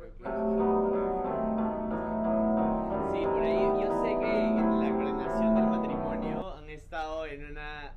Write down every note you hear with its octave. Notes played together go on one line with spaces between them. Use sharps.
C3 F#3 A3
G2 F#3 B3 D#4
B2 F#3 B3
D#3 A3 C4
B2 A3 D#4
A2 E3 A3 D#4
A2 F#3 B3
D#3 F#3 C4 D#4
F#2 D#3 G3
C3 E3 A3 D#4
D#3 G3 B3
E3 B3 D#4
A2 F#3 A3
C3 F#3 C4 E4
F#2 F#3 C4
A2 E3 A3
D#3 F#3 B3 E4
F#2 D#3 A3
D#3 F#3